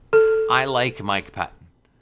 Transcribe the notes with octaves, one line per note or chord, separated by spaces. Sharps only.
A4